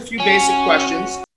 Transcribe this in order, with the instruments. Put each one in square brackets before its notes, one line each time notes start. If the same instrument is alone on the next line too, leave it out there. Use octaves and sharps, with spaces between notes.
[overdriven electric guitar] C#4 [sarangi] F#4